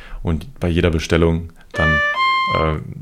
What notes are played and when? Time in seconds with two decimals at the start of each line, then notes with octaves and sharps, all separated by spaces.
1.76 D5
2.17 C6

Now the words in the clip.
Und bei jeder Bestellung dann äh,